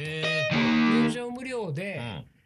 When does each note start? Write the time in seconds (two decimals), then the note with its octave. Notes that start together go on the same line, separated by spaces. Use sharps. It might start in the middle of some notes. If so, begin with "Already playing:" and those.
0.24 D#5
0.51 D#3 A#3